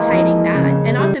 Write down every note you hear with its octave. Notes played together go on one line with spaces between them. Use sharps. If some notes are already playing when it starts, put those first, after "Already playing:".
Already playing: E3 G#3 A#3
F2
C#3
G3